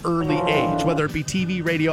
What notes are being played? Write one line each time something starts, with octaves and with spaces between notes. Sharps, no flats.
F#3
F3
E3
D#3
D3
C#3